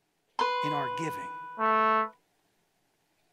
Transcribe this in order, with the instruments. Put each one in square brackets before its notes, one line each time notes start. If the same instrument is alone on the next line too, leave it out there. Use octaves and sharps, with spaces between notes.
[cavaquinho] B4 C6
[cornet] A3